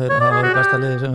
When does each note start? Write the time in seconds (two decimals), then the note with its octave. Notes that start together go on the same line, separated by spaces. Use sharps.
0.09 C#5
0.21 D5
0.32 G#4
0.43 F#4
0.54 G4